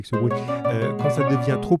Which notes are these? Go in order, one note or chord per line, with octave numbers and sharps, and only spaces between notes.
G#3 C5
B2 C#5
C#4 D5
B2 D5
G#3 C#5
B2
D5
C#4 C#5
D5
B2
G#3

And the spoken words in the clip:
que ce bruit. Euh, quand ça devient trop